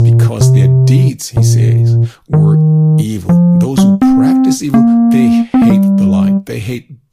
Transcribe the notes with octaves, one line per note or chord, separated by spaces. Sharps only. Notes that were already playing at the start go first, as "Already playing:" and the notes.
Already playing: A#2
C3
A#2
D#3
F3
G3
C4
A#3
C4
A#3
G3